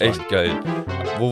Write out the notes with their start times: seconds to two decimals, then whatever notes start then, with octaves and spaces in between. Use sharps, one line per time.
0.03 F#4
0.19 F4 A4
0.46 G#3 A3 C#4 D4 E4 G4
0.65 E3 F3 E4 G4 G#4
0.87 F#2 C3 F#4 C5
1.04 G#4 A4 C5 E5 F#5